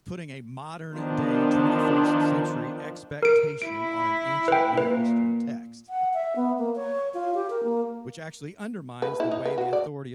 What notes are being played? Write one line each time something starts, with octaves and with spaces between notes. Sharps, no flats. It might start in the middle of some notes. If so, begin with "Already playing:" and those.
D#3 F3 B3 D4 F4
A#4 D7
E4 D7
B4 G5
A#2 B4
F#5
E5
B3
A#3
C#5
F4
G4
A#4
A#3
B4
E4
D#4
B4
F#4
D5